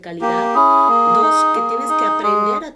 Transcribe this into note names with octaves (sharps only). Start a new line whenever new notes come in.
A#3 G4
C#4 E4 G#4
A#3
D#4
A#3
D#4
G#3 G#4